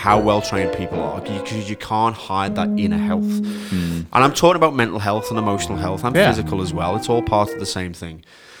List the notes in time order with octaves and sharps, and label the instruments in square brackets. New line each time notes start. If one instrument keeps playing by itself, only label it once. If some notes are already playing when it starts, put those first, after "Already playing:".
[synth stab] B1 B2 A#3 E4 F#4 F#6
E5 A5
D4 F4 A4 B4 A5
D#3 E3 A3 B3 C#4 F4
C#4 B4 C5
[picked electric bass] G#3
[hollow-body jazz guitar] B4
F4
E2
D#3
D#2
D#3
D#3
G5
E4
A#4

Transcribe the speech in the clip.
how well trained people are, because you can't hide that inner health. Mm. And I'm talking about mental health and emotional health and physical as well. It's all part of the same thing.